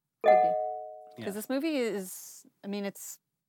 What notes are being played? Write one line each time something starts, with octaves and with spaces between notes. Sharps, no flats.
A4 D#5 F#5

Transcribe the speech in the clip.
Could be. Yeah. Because this movie is I mean it's